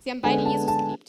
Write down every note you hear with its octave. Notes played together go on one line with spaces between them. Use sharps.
D3 G#3 B3 G#5
A5
A5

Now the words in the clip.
Sie haben beide Jesus geliebt.